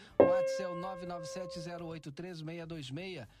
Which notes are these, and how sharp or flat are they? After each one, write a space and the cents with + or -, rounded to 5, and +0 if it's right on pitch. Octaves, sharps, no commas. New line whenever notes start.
C5 +30